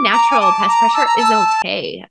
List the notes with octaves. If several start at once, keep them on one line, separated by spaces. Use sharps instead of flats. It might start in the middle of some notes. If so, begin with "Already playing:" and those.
Already playing: D6
A#5
G#5
A5
A#5
A5 E6
A#5
A5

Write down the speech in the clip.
natural pest pressure is okay.